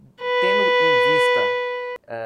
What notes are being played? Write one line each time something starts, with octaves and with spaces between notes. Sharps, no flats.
B4